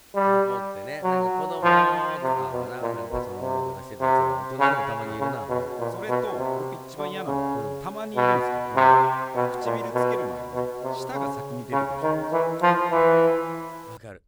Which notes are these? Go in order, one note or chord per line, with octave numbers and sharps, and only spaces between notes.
G3
F#3
F3
C3
B2
A#2
B2
C3
C3
C#3
C#3
B2
A#2
B2
C3
D3
C#3
B2
C3
B2
A#2
B2
B2
C3
C#3
C#3
D#3
E3
F3
E3